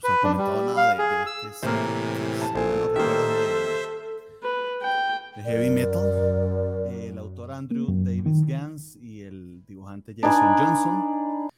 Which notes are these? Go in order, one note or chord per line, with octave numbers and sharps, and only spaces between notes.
B4
D4
G3
F5
G#4
E6
A2 C3 E3 A#3 C5
A5
A#1 A#2 A4 C5 G#5
D#3 G3 A#3 C5 E5
B4
G5
F#2 A#4 D5
A#3
F#2
D#3
D4 D#4 G#5 B5